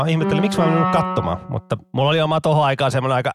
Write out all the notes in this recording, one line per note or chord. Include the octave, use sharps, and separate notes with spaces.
G3
F#3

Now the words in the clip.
Mä ihmettelin, miksi mä en mennyt katsomaan, mutta mulla oli oma tohon aikaan semmoinen aika